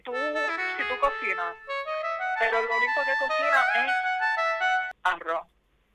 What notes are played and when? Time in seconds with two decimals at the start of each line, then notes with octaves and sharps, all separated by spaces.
0.13 A4
0.35 A4
0.49 E4
0.58 F#4
0.80 G#4
1.03 A4
1.69 C#5
1.87 D#5
2.03 E5
2.20 F#5
2.37 A5
2.53 B5
2.71 B5
2.87 A5
3.30 D#5
3.43 E5
3.57 F#5
3.71 G#5
3.88 F#5
4.04 F#5
4.21 A5
4.38 E5
4.61 F#5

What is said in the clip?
tú, si tú cocinas, pero lo único que cocinas es arroz